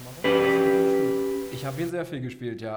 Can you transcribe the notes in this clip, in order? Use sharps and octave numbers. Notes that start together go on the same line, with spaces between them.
C#4 G4 B4